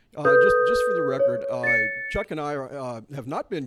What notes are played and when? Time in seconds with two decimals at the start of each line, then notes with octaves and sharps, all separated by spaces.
0.25 A4 B4 D#6 G6
1.19 C#5
1.63 A6 C#7